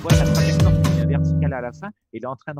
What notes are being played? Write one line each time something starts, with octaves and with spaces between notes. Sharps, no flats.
F2 D#3 B4 D5